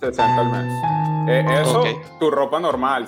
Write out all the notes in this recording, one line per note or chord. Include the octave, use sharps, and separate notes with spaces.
B2 A5
D#3 G#5
C6